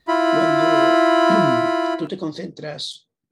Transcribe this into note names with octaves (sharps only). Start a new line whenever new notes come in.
E4 F4 B5